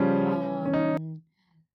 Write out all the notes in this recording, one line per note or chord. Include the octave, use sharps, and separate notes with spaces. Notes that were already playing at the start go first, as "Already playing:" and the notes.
Already playing: C#3 F3 G3 C#4
C#4
D#4